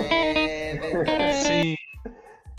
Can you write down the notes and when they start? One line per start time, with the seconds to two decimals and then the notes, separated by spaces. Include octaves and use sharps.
0.11 E4
0.23 D#4
0.36 D#4
1.08 D#4
1.19 D4
1.32 C#4
1.45 D4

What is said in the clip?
É verdade. Sim.